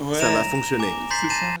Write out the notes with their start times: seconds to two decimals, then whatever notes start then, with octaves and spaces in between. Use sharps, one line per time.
0.20 A#5 A#6 D7 E7 F7
0.79 G#5 D6
1.10 A#5 C6 G6 A6 B6 C7
1.30 A5 G6 A6 A#6 D#7 E7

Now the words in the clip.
ça va fonctionner. C'est ça.